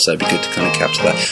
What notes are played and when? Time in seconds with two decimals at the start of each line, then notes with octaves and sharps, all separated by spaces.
0.20 G#3 C4 G#4 A#4 D#5
0.59 D#3 A#3 G#4 C5 D#5
0.99 A#2 F3 G#3 D#4 A#4 C5